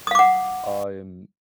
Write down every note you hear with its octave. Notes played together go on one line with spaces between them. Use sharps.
F5 F#5 D6 D#6